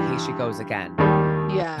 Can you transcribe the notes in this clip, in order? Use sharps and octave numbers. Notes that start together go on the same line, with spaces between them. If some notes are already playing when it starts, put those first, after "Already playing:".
Already playing: G2 E3 G3
D#2 D#3 G3